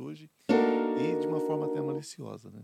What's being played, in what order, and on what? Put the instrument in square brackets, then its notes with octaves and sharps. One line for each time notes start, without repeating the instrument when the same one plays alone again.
[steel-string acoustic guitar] A#3 D4 D#4 F#4 A4 A#4